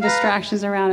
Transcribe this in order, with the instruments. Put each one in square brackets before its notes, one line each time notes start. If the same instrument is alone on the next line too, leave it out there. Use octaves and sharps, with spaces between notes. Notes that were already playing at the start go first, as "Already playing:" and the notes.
[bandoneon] F5
A#5
B4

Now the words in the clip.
distractions around